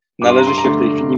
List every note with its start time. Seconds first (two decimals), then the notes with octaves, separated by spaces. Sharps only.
0.22 G2 D6
0.30 C6
0.38 A#5
0.47 C6
0.58 A#5
0.64 D3 A3 D4 C6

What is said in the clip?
należy się w tej chwili